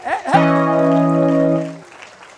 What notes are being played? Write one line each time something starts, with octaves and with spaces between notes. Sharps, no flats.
E3 C#4 D#5